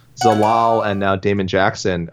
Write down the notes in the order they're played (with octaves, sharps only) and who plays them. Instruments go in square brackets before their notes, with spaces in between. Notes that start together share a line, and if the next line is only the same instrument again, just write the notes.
[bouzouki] F#5
E4
D5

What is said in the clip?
Zalal and now Damon Jackson.